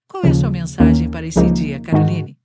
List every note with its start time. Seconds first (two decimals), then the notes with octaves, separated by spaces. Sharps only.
0.23 D#2 C#3 F3
0.80 D#2 D#3 A#3 C#4
1.36 C#2 C#3 F3 A#3 D#4
1.93 G#2 D#3 G#3 D#4 F#4